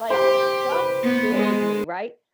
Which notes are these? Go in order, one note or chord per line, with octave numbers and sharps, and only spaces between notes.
G4 C5
B4
B3
G#3